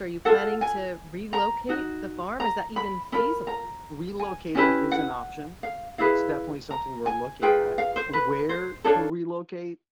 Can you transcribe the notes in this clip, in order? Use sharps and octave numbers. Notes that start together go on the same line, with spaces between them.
F4 A4 F#5
G#5
A#5
D#4 F#4
A#5
B5
C#4 F4 A#4 B5
A#5
G#5
C#4 E4 G4 B4 G#5
F#5
F5
E4 G#4 B4 F5
A#5
G#5
F4 G#4 B4 G5
F5
C5
B4
C5
D4 F4 A4 C#5